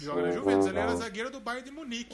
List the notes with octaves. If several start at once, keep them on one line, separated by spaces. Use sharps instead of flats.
F2
G2
F2